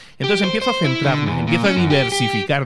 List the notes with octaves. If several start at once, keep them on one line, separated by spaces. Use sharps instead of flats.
G4
C5
C5
E4
D3
E2
A#2
C#4
F#2
G4
G4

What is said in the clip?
entonces empiezo a centrarme, empiezo a diversificar.